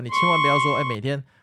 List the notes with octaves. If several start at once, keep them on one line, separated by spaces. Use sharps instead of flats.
C6 C#6